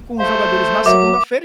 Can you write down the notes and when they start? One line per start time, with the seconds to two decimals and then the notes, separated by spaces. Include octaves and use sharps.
0.20 A3 C5 F5
0.86 F#3 A#4 E5 D6